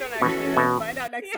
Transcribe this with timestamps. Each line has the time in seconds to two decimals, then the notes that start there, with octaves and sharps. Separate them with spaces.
0.22 B2 E3 C#4 F#4 A4
0.57 B2